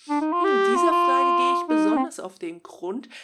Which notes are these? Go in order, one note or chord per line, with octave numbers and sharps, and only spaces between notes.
D4
D#4
F4
G4
F4
F4
D#4
C4